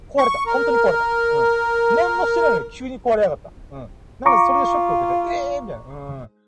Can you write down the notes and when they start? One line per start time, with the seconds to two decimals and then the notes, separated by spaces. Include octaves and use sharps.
0.18 C#6
0.46 A#4
4.26 F4 A#5 C#6 D6